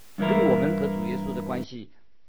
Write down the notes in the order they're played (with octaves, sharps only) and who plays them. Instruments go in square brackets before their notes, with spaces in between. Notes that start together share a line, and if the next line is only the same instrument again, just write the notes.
[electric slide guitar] G2 E3 A#3 E4 A#4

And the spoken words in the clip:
跟我们和主耶稣的关系